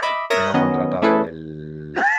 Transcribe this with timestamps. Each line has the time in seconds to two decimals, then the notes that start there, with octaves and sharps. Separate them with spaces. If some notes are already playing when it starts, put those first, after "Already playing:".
0.02 D#5 E5 B5 D6
0.30 A#4 C#5 E5 D#6 A#6
0.54 D#3 F#3 B3 C#4 D#5
1.02 A3 C#4 E4 G#4 A4 B4